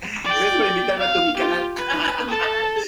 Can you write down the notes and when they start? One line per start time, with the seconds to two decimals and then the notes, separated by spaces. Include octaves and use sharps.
0.24 D5 G5
0.99 F5
1.37 F4 G4
1.77 B4
2.28 A4 A5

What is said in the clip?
Gracias por invitarme a tu mi canal. A mi canal.